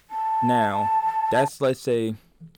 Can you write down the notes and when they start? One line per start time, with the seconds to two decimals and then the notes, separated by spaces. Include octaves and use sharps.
0.11 A5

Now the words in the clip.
Now, that's let's say